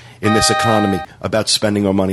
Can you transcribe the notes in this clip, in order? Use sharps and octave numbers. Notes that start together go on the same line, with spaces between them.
D#5 G5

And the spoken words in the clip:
in this economy about spending our money.